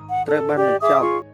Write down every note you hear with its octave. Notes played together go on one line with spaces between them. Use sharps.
F#5
A4
G4 D5
G#4 E5 D6 D#6
F4 G#4 C#6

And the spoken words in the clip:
ត្រូវបានបញ្ចប់